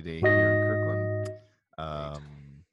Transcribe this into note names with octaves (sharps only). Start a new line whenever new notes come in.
G#2 F#4 D#5 A#6